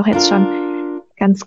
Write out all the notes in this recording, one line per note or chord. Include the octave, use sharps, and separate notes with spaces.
D4 F4 A#4